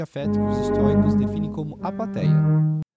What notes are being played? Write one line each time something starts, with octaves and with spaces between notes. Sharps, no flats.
G1 G2 G#3
G3
D#3